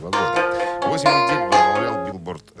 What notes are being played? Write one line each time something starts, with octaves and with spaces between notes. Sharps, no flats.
A#3 F4
F3
F3
C#4
A#3 F4
F3
F3 G#4
C#4